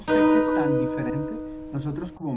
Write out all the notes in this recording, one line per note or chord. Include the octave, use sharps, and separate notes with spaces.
D#4 B4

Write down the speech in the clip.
sé qué tan diferente. Nosotros como